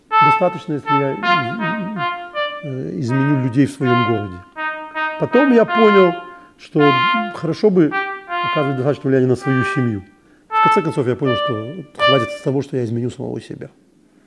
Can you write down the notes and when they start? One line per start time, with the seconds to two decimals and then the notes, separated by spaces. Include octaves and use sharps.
0.12 A4
0.86 A4
1.23 F4
1.60 D#4
1.97 F4
2.35 D5
3.09 D#4
3.83 F4
4.57 D#4
4.95 D#4
5.32 D#4
5.69 F4
6.80 F4
7.92 G4
8.29 F4
9.40 G4
10.52 A4
11.26 D5
12.01 D5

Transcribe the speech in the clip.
достаточно, если я э, изменю людей в своем городе. Потом я понял, что хорошо бы оказывать достаточно влияние на свою семью. В конце концов я понял, что хватит того, что я изменю самого себя.